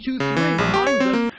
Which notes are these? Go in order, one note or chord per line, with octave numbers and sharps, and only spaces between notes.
C#3
E3
A#1
G4
C#5
C4
A#3